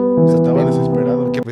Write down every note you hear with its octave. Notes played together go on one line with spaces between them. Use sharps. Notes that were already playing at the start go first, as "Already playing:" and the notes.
Already playing: G3 B3
E3
C3
B3